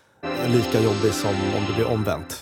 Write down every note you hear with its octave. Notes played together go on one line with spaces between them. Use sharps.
E2 C4 D4 F4 G4 E6